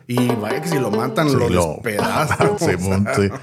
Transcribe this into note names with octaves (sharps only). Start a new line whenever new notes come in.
B3
A#3
G3
G3
A3
A#3
G#3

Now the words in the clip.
Y vaya que si lo matan, Sí, lo lo- despedazan. o sea, sí.